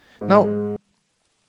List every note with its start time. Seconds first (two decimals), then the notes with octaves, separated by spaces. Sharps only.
0.21 G#2
0.44 G#3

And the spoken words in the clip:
Nou,